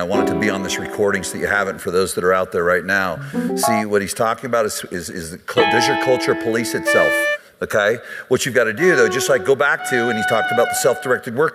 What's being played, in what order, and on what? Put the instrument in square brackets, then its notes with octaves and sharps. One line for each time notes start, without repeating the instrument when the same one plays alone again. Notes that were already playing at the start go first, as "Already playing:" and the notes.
[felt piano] G3 G#3 C#4 E4 F#4 G4
[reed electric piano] C#3
F3 A#3 B3
F#3 C4 G4
E5 F5 G#5 C#6
[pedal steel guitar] E4 A4 G#5
[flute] D5
[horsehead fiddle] F#4
F#5